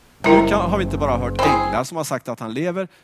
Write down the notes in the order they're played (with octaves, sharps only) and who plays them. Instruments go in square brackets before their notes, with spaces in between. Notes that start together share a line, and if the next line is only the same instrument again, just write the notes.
[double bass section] F#1 [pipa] C3 [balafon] G3 E4 G5 [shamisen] D#4 A#4
[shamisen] G#3 C5 [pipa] C4 G#4 [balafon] E4 B5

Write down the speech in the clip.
nu har vi inte bara hört änglar som har sagt att han lever,